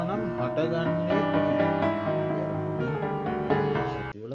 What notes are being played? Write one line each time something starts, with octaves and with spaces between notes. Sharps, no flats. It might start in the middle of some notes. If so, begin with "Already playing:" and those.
Already playing: C2 D#4
A#2 F3
C2 D#4
A#2 F3
G2 D#4
E3 G3 D4
G2 D#4
E3 G3
G#2 E4
D#3 F#3 D#4
G#2 E4
D#3 F#3
D2 A#4
A4
G#4
D3 G3 G4
D2 F#4
D3 G3 G#4
C2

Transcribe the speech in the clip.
නම් හටගන්නේ කොහිද. අපි අර මුලින් පහුගිය සතිවල